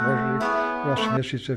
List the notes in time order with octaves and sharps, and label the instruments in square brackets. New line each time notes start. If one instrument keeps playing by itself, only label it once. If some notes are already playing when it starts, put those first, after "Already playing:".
Already playing: [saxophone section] A3 [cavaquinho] F#4 B4 F#5
[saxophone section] B3 [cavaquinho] E4 G#4 C#5 G#5
[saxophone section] A3 [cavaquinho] A4 C#5 E5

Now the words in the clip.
možných, byla směsice